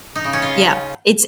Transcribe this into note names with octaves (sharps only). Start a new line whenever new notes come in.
D#4
C#3
C#4
F4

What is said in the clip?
yeah, it's,